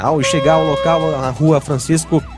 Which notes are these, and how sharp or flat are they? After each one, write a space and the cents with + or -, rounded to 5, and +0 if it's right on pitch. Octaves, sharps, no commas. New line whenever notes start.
C#5 -35